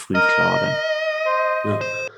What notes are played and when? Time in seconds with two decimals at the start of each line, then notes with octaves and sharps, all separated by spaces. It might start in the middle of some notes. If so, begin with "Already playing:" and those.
0.15 A#4 D#5
1.26 C5
1.81 C5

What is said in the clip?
früh klar dann. Ja.